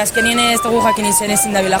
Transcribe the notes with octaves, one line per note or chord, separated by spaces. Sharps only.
G6
E6
D6
B5
A#5
G5